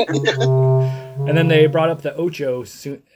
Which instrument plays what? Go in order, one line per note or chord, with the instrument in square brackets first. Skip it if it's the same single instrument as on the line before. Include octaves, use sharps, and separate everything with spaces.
[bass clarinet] C#3
C3
C#3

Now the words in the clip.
and then they brought up the Ocho soon,